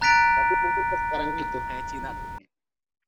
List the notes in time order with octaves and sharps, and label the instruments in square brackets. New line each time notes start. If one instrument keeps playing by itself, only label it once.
[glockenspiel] A#5 F#6 A6 B6 D7 F7